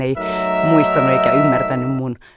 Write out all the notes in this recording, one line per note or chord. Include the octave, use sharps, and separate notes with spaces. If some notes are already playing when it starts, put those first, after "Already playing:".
F#3 A3 D#4 A#4 E5